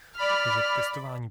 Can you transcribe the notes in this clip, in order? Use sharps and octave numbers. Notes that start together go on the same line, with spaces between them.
D5 B5 F6